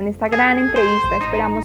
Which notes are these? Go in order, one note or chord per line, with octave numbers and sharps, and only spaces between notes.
G#4
C5
D#4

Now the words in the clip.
en esta gran entrevista. Esperamos